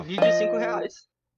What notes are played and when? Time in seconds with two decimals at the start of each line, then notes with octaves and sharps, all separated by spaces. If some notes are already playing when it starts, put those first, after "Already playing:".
0.18 F3 D#5